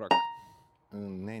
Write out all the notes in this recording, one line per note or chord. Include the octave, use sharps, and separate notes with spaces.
A#5